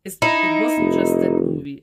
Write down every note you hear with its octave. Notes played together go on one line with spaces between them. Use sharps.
D#4 E4
F1